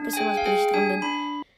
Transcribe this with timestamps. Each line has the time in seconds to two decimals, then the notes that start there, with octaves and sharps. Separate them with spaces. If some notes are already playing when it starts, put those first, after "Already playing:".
Already playing: D4
0.13 G#5
0.17 G#4 G5
0.37 F5
0.45 G#4 G5
0.74 D4 G#5
1.02 D4 B5